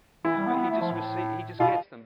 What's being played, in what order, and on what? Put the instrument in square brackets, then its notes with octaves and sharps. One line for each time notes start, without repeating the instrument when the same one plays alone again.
[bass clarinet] E3 [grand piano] E4
[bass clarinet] G3
B3
C4
B3
A3
F3
A2
[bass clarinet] B2 [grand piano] F4